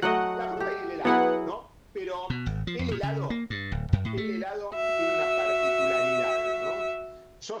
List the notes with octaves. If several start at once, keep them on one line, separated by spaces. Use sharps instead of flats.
F#3 A3 D#5 F#5
G4 A4
F#3 B3 E4 G#4 F#5
B2
G#1
F3
F2
A#2
C#3
A#3
G2
D1
F#2
A2
A3
F#4 E5